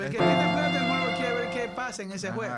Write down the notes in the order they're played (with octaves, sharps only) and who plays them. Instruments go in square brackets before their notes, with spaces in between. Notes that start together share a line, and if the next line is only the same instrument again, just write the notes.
[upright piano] G#1 F3 E5 [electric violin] F5